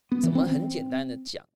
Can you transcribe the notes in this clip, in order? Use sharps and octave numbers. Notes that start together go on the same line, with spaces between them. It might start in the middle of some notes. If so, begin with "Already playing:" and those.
B3
E3
C4
C4